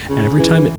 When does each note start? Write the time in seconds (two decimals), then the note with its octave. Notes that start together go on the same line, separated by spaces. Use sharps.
0.09 C#3
0.39 E3